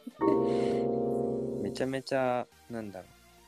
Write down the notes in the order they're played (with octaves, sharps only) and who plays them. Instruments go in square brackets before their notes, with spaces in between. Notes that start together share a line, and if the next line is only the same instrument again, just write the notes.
[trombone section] C#2 C3 A#3 [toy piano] E4 G4